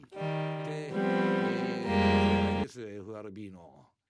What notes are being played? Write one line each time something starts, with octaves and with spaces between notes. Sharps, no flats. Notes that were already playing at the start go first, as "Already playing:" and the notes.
D#3 G3
F3 G3 B3 C4
F2 F3 G3 G#3 A#3 G4